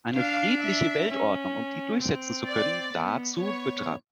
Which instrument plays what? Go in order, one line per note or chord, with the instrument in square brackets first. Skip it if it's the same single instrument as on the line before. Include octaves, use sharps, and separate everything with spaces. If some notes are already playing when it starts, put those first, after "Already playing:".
[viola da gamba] D4 [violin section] F5
[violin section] E5
[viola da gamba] C#4
C4
[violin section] D5
[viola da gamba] B3
[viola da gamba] B3 [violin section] C#5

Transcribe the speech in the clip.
Eine friedliche Weltordnung, um die durchsetzen zu können, dazu